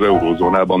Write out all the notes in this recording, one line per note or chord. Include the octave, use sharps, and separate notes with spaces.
F5
D#5 F#5
F#5 A#5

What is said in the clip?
eurózónában